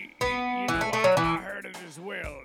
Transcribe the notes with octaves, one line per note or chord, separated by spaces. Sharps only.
B3
E3
A3
A3
F#3
E3